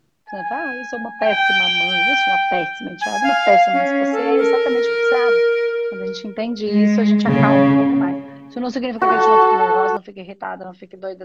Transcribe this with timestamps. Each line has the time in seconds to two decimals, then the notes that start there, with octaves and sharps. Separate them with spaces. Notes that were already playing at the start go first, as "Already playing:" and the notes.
0.29 G#5
1.22 G5
3.01 G#5
3.24 F5
3.73 C#4
4.12 A4
4.38 A#4
6.68 G#3
7.26 C#3
9.02 F#4 A4